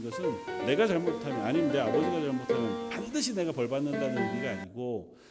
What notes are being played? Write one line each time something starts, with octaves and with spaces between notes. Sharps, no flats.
C5
A#4
F#4
D4
A#3
C4
D4
D4
C4
A#3
C4
A#3
A3
G3